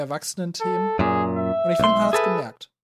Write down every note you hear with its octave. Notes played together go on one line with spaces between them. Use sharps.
A4
F#2 A#2 G#4
E5
B1 C6
G#4 A4 B4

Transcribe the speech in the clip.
erwachsenen Themen. Und ich finde, man hat es gemerkt